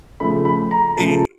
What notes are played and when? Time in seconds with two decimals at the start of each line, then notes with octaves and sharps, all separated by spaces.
0.20 C#3 F3 A3 B5
0.45 B5
0.71 A#5
0.97 C#3 F3 A3 A5